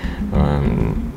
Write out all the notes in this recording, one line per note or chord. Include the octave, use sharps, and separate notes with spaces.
C4
G#3
F#3
A#3
C4
A#3